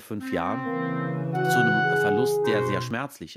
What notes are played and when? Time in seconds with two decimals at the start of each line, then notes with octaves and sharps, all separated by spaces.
0.20 C4
0.65 C#3 E3 A#3
1.34 F#4 F#5
1.84 G#4
2.43 B2 D#4 F#4 C5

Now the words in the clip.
fünf Jahren zu einem Verlust, der sehr schmerzlich